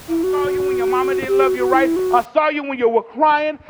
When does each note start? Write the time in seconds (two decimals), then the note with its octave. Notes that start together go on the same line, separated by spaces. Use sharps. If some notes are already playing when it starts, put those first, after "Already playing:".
0.08 E4
0.23 F#4
1.28 G4
1.43 F#4
1.58 F#4
1.73 E4
1.96 F#4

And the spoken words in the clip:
I saw you when your mama didn't love you right. I saw you when you were crying.